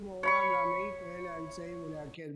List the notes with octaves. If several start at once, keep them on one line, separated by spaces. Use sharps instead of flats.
C#5 B5 C#6